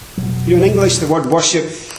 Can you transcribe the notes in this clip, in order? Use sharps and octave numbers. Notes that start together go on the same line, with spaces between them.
F1 B2 F#3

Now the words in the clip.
You know, in English, the word worship